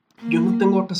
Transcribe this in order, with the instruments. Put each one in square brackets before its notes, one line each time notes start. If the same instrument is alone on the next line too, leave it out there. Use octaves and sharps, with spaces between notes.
[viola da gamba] A#3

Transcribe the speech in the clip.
yo no tengo otras